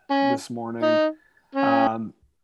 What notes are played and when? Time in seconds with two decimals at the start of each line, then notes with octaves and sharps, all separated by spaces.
0.10 C#4
0.82 D#4
1.55 C#4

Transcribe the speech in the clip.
this morning. Um,